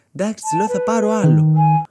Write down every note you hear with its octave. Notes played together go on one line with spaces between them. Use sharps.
A5
B4
D#3
G#5